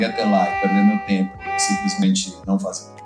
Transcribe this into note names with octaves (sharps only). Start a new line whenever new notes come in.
G4
G4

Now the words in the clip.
ir até lá e perder meu tempo e simplesmente não fazer.